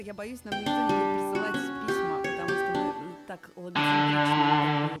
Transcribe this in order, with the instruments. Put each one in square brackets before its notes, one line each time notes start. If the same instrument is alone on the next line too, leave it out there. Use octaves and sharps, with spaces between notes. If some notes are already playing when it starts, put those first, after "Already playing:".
[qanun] G5
D4
G3
F#4
C#4
G4
C#5
G4
D4
[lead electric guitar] D3